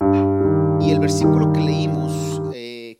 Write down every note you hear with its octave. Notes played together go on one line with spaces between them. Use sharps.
G2
D#3 G3
G2
D#3 G3